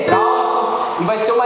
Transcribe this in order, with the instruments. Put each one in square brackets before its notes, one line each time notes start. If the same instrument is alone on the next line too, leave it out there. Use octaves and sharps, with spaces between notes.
[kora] F4 A4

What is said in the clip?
hidráulico e vai ser uma